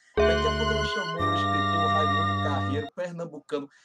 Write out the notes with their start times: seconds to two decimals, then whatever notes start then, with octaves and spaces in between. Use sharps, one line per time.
0.17 D2 G#4 E5 C6 F#6
1.20 G2 F5 D6 A#6